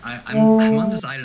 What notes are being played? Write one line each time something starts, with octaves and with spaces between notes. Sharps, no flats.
A3